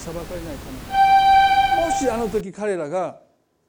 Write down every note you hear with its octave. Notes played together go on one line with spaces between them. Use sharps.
G5